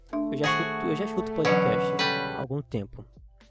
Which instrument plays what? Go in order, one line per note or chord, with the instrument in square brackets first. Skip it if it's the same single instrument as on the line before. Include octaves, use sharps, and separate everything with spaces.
[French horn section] A3 [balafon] D4 E5
[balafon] D#3 C#6 [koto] F#4 G#4
[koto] B2 D3 C#4 [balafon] E3 F#3 [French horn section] B4
[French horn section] C#3 A4 [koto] G3 B4